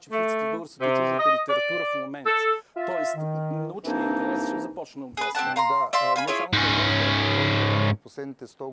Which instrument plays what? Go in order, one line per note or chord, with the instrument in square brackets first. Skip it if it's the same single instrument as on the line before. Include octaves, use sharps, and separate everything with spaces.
[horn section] A3
C3
D#5
D5
A4
[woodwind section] F4 E5
D#3
C2 E3 A#3 C4 D4 D#4
[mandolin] G#4 B4
C4 G4 F#5 A5
F5 A#5 C6
D5 E5 F5 C6
F4 G#5 B5
E4 F4 G#4 C#5
[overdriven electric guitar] G#2 C#4